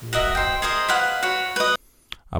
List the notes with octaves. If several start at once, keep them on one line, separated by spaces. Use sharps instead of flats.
F#4 A#4 D#5 E5
C5 G5
G#4 A#4 C5 D#5
B4 F5 F#5
F#4 C#5
B4 D#5